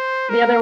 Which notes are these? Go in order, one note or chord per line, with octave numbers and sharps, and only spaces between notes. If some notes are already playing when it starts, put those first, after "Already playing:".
Already playing: C5
A#4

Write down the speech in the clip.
The other